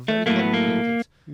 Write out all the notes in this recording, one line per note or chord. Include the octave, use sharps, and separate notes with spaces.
A3
A2 F#3 A3 A#3
B3
A#3